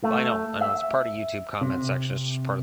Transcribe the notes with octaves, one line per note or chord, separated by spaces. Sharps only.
A3
E5
C3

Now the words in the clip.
I know I know it's part of YouTube comment section. It's just part of